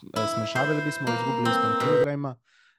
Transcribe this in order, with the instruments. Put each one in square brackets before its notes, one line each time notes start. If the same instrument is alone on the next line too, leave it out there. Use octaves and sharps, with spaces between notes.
[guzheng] E4
C5
A#3
C4
B2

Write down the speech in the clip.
smršavili bismo, izgubili bismo na kilogramima,